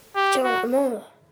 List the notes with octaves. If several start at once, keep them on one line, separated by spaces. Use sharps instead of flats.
G4
F#4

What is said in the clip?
tiens, maman,